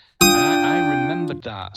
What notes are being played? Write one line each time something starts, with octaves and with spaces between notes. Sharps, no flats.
D4 F4 G5 D#6